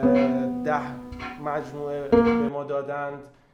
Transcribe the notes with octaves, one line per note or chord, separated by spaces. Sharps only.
B3
A#3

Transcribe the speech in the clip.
ده مجموعه به ما دادند